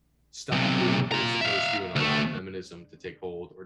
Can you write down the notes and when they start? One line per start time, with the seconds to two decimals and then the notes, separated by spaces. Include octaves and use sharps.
0.52 B1 C3
1.12 F4 A#5
1.41 E5 F5
1.96 D2 A3